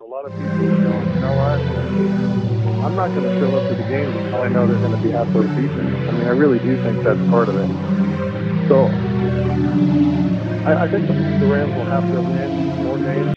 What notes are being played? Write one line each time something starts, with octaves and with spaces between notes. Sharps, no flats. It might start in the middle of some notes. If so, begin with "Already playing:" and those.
G#2 E3 G3 C5
C5
E2 C3 F3 B4
A4
E2 B2 G3 B4
A2 F#3 B4
A#4
A#2 F#3 B4
C#5
G#2 E3 G3
C5
A2 E3 G3
B4
F#2 D3 F#3
A4
F2 C3 E3 G3
B4
B2 F#3
B4
F2 C#3 F#3
B4
F#2 D#3 G3 C5
C5
A2 E3 G3
A#4
E2 B2 G3 F#4
D4
E2 C#3 F#3 D4
A2 F3 D#4
F#2 D3 G3 E4
A2 F3 F4
F2 C#3 F3 E4
F#2 D3 G3 F4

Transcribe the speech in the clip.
a lot of people were going. You know what? I'm not going to show up to the games until I know they're going to be halfway decent. I mean, I really do think that's part of it. So I, I think the, the Rams will have to win more games